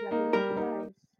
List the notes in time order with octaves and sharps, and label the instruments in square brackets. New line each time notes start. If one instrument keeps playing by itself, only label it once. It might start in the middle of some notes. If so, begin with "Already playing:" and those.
Already playing: [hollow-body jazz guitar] A#4
[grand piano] A#3 D#4
[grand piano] G3 [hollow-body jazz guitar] A#4
[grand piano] A#3 D#4 G4